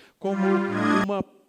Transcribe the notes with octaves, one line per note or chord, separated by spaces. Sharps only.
G3 F4
A2 D4 D#5 G#6